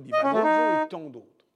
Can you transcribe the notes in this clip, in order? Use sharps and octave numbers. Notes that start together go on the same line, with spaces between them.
D#5
C#4
A3
D#4